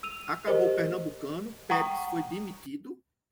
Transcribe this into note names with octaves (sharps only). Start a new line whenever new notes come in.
E6 D#7 F7
G4 A#4 C5 D#5
F#5 G5 A#5 C#6 D#6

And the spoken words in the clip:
acabou o Pernambucano, Péricles foi demitido